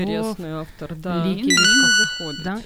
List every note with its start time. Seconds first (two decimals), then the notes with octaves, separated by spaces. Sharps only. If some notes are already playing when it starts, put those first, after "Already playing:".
1.50 B6
1.57 F6
1.64 F#6